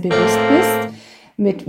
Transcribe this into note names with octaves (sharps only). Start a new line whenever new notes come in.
A2 A#3 C4 F4 A4 D5